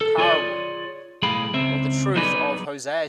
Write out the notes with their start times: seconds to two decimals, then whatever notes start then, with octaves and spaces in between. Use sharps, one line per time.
0.01 A4
0.18 F4 G#4 B4 C#5 D5
1.23 B1 A2 G#4 F5 G5 B5
1.54 C#2 C4 E5
2.16 F#3 B3 D#4 G#4 B4 D5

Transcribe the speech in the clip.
parable. Lord, the truth of Hosea